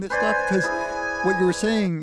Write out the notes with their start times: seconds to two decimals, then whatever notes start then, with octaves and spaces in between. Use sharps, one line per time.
0.10 B4 C5 D5 G#5
0.63 E4 G#4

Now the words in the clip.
this stuff cuz what you were saying